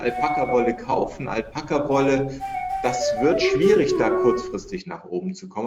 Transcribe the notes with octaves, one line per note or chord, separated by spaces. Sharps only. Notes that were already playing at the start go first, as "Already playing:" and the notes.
F#5
G5
G5
F#5
G5
F#5
D5
F#5
E5
F#4
G4
G4
G4
F#4
E4
F#4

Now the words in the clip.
Alpaka-Wolle kaufen, Alpaka-Wolle, das wird schwierig, da kurzfristig nach oben zu kommen.